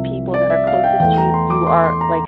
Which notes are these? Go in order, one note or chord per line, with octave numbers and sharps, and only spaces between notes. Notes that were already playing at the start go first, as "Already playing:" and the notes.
Already playing: C2 C3 F3 E5
D5
E5
F5
G5
E2 E3 A3 G5
A#5
C6
D6
C6
C6
A#5